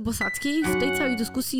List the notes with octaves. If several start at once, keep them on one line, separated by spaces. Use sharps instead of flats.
B6
F#2 D#4 F#4 C#5 F#5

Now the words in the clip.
Bosackiej w tej całej dyskusji